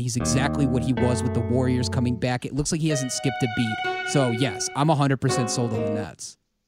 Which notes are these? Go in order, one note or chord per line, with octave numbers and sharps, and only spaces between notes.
D#2
F#2 A3
D#5 F#5
F#4
G#3 C4 C#4 F#4
A#3 D#4 E7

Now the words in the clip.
He's exactly what he was with the Warriors coming back. It looks like he hasn't skipped a beat. So, yes, I'm 100% sold on the Nets.